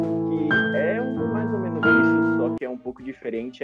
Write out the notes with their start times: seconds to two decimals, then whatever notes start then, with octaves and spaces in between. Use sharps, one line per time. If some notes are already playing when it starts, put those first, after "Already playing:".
Already playing: A2 E3 A3
0.50 A2 E3 A3 G6
1.16 A2 E3 A#3 E4
1.83 A2 E3 A#3 E4 F6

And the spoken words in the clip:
que é mais ou menos isso, só que é um pouco diferente.